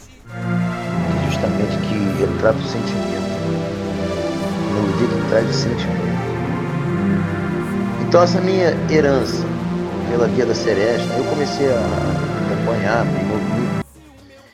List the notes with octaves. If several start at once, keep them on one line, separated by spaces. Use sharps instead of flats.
A#2 F3 F5
E5
F2 C#3 E3 G3 E5
A#2 G3
F2 C#3 G3
A#2 G3 E5
G2 E3 G3
F2 E3 G3 D5
A2 E3 G3 C#5
A#4
E2 C#3 G3
A#2 F3 A4
G4
E2 C#3 F3 F4
G2 E3 G3 F4
A#2 G3
A#2 F3 E4
E2 E3 G3
A#2 F3
F2 E3 G3
A#2 F3 D5
F5
A2 G3
E2 D3 F3
A2 E3 G3 E5
F2 D3 G3 E5
A2 E3 G3 E5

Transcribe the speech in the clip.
que justamente que retrata o sentimento. Né? A melodia que traz o sentimento. Então essa minha herança pela Via da Seresta. Eu comecei a acompanhar, bem novinho.